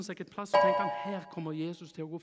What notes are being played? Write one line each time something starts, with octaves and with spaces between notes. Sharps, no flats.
D5 F5 G#5 B5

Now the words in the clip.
han seg et plass og tenker han, her kommer Jesus til å gå